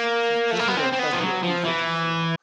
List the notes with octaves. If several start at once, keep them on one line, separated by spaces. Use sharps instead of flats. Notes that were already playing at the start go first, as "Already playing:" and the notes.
Already playing: A#3
A3
A#3
B3
C4
C4
B3
F3
F#3
F3
E3